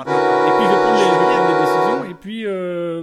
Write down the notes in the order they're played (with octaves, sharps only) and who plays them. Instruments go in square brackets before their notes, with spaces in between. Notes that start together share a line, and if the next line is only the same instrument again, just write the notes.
[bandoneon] D3 C#4 E4 F#4 A#4 B4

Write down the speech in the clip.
attends, attends, attends. Et puis je vais prendre des, je vais prendre que- des décisions et puis euh,